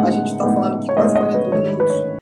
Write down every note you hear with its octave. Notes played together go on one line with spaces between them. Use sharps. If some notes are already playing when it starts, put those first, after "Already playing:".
Already playing: A2 G#3 B3 D#4 F#5
A2 G#3 B3 D#4
C#5
A2 G#3 B3 D#4 D#5
D#5
B4
G#2 D#3 A3 D#4 C#5
B4
C#5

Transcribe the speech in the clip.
A gente está falando aqui quase 40 minutos.